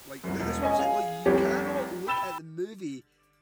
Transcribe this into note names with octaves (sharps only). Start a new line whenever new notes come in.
C2 F#2
E1
C#4 D#5 G#5
G#4 F5 G#5
F1 C2 G4 C#5
G5 B5 E6 A6 E7 G7